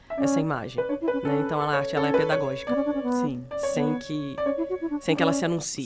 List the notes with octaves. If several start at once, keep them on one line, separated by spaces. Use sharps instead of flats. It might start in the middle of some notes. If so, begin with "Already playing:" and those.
E5
C#4 D5
B4
D4 C#5
E4
B4
C#4
C#4 A4
A4
C#5
C#4 A4
B4
C#5
B3 D5
C#4
D4
C#4
B3
D5
C#5
B3
D5
C#4 C#5
E4
F#4
E4
D4
D4
C#4 D5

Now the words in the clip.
essa imagem. Né? Então, a arte ela é pedagógica. Sim. Sem que sem que ela se anuncie.